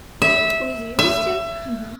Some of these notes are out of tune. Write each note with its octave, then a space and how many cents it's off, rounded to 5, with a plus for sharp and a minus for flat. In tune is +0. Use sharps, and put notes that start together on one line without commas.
E5 -15
E5 +25